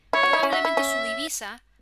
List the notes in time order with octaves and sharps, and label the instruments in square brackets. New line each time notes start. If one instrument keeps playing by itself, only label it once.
[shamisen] E4 [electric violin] C#5
[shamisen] F#4
E4
C#4
[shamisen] F#4 [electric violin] E5
[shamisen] E4
C#4